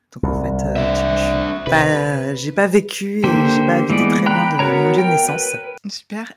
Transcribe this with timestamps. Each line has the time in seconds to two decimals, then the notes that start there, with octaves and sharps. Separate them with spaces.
0.23 C2
0.76 D4 E5
1.67 C3 B4
3.24 D3 A#3 G4 C5
3.90 E3 G#3 B3 D5
4.26 G5 A#5 B5 F#6
4.59 B3 F#4 A#4 C#5 A#5
4.98 A#4 G5
5.29 B4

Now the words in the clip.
Donc en fait, euh, tu vois, je suis pas, j'ai pas vécu et j'ai pas habité très loin de mon lieu de naissance. Super.